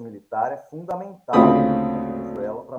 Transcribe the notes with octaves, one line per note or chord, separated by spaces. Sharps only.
D2 A#2 C#3 C4 B5 D#6